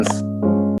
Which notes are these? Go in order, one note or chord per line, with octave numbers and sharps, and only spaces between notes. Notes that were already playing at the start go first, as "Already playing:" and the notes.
Already playing: G#2 F3 G#3 C#4 D#5
G2 F3 G#3 C#4